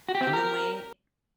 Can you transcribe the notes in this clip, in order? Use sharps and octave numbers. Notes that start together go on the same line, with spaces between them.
F#4
G4
C4
G4
A#4